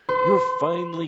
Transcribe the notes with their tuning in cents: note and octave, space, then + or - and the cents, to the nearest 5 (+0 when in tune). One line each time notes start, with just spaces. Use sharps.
C5 -45 C6 +0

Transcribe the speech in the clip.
You're finally